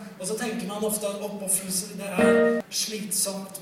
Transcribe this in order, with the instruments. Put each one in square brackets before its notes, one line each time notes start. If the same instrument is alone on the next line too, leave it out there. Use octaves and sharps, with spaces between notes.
[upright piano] A#3 A#6 [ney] D#5